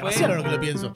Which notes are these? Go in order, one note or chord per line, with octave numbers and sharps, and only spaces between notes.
C3 D#3 G#3
C3 A#4
G3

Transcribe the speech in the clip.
interracial ahora que lo pienso.